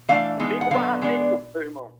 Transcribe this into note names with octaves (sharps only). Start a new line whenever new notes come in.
E3 A3 D4 F5
E3 G#3 B3 D#4
F#5
D3 F#3 B3 F5
E3 G#3 B3 D4